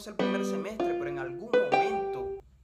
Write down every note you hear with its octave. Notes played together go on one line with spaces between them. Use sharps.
G3 B3
F4
B4
G4 G5